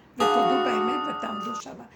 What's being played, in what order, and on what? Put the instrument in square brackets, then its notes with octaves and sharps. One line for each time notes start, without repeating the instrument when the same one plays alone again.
[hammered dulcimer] D4 F5 B5 [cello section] F#4 [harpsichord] G#4 [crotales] D#6